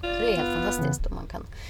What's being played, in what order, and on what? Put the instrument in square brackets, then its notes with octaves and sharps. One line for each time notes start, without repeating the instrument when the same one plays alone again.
[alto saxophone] F4 [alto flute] D5
[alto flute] B3
[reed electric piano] C#3 E3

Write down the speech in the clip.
Så det är helt fantastiskt om man kan